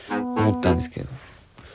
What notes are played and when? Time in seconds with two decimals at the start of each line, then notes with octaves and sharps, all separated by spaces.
0.09 G#2 B3
0.36 A2
0.63 B2